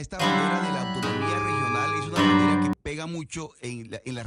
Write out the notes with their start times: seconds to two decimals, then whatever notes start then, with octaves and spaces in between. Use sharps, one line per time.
0.19 F#3 G3 D4 E4 C5 F5
0.63 B5 F#6
1.03 G#2
1.21 G#5 D6
2.16 G2 F#3 C5 D5 A#5 B5